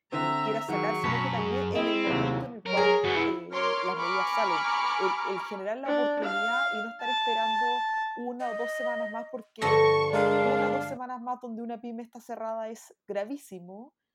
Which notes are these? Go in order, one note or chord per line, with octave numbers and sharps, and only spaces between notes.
D3 C4 E5 A#5
D#3 F#3 G#4 F#5 C#6
F#2 B2 A5 B5 B6
G#4
C4 E4 D#5
D#2 C3 F#3
F#3 A#4
G#4
F#2 B3 F#4
E4
A#4 C#5 C6 D6 F6
G#5 A#5 B5 C#6 D6 F6
D4
F5
A5
D#5
G2 D3 F3 A5 C#6 A#6
G#3 D4 A#4 F5